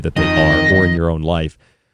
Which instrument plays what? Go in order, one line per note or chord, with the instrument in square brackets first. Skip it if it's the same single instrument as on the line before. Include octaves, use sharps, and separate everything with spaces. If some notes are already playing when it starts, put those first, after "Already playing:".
[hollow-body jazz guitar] F2 [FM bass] D#3 [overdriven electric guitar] D#5 [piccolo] A#6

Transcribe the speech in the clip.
that they are or in your own life,